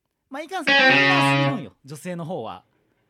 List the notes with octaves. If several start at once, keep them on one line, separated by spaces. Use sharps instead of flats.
C#4
C4
C#3